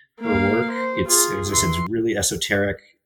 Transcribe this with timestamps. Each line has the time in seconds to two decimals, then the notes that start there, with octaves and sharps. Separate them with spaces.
0.21 A#3 F5
0.72 C5
1.07 F4 G#4
1.50 E3 C6